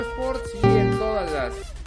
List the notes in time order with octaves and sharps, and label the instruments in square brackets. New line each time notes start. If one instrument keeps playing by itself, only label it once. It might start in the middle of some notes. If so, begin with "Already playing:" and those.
Already playing: [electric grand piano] A#4
[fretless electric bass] A#2 G3 C#4 [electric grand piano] G4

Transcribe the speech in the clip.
Sports y en todas las